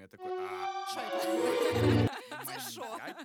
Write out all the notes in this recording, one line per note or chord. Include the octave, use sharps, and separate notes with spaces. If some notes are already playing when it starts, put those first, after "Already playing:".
F#4
G5 D6
E4 F4 C#5 F#5
G#4 A#4 B4 A#5 C6 D6
F2 A2 A#3 D4 F#4 D5